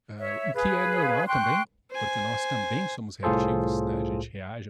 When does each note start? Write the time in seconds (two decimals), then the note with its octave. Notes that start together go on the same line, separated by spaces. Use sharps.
0.19 C#5 E5
0.55 G#4 B4 F5
1.27 G5 C6 C#6 F#6
1.91 C5 G#5
3.23 C2 A2 F4 G#4 A4 C5